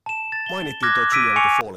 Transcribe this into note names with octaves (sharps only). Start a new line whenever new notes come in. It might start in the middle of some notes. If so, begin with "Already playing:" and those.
A5 E7
A6
G7
D6 F6 F#6 G#6 A#6
D6 E6 B6 D7 D#7
G#5 C#6 D6 C#7 F7